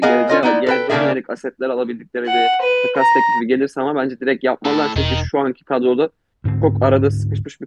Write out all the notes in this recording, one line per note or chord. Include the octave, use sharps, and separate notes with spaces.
B3 G#4 A#4 D#5 F5 G#5
C#4 F4 D#5
B3 D#4 E4 D5
A4 B4 G5
C#3 A#3 D4 E4 G#4 E5
F#5
B4
A#5
A2 A4
E1 D#3
D2 G#2 D3 C4